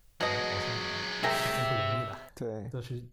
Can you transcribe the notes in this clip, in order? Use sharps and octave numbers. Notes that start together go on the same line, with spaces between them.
B2 F#3 G#3 D#5
C4 G4 G#4 A#4 E5 G5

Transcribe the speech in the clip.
能活下来是真不容易的，对，都是